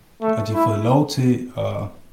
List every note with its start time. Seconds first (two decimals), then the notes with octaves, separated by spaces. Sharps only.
0.22 A3
0.54 E4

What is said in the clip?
og de har fået lov til at